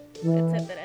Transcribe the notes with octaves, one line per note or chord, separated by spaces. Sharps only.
E3